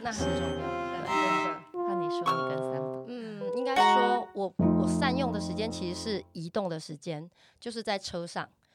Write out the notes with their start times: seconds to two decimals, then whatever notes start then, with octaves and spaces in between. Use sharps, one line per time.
0.16 E2 C3 C#4 G6
0.58 C4 F4
1.06 D#4 G4 E5 A#5 C6
1.75 F4
2.26 C3 C#6 E6 F6
3.41 B4
3.76 G#3 F#4 F#5 A#5
4.59 F2 A3 D#4 F4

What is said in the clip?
那很重要，对，真的。那你说，你跟三宝？嗯，应该说我我善用的时间其实是移动的时间，就是在车上，